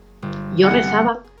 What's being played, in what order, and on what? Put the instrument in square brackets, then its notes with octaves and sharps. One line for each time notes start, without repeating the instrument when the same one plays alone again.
[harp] G1
[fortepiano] G#1 C3 E3 [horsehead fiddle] F#5